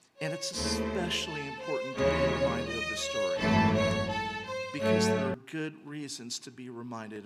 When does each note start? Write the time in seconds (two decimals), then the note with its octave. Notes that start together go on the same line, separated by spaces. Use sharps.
0.20 C#5
0.55 D#2 C#3 E3 A3 C5
1.26 A4
1.61 C5
1.97 D#2 C#3 E3 G#3 C#5
2.67 D#5
3.03 C#5
3.38 G#1 F#2 E3 A3 A4
3.74 C#5
4.10 A4
4.45 C5
4.80 G#2 F#3 A3 C#5